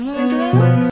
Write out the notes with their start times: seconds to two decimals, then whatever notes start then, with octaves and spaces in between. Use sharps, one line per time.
0.15 B3 C#5
0.53 B2 F3 B3